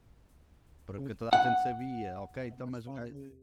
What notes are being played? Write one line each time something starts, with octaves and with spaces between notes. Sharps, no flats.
F#5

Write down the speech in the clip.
Porque toda a gente sabia, ok, então mas o gajo,